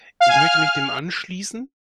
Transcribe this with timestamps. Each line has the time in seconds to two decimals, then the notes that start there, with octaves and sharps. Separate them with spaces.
0.20 F5
0.29 G#5
0.37 F6